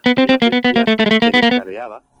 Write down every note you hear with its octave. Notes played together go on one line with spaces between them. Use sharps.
B3
C4
C4
A#3
B3
B3
A#3
A3
A3
G#3
A3
A#3
B3
A#3
B3